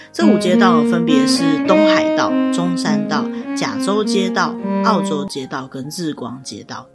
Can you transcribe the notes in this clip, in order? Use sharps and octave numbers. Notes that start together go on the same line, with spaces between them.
G#3
A#3
C4
C#4
D#4
C4
G#3
A#3
C#4
C4
A#3
G3